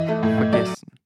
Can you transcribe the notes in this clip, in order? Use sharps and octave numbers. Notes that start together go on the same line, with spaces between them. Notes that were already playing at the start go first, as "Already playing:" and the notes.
Already playing: E3 D#5
A3
A2
A2
F#3 D5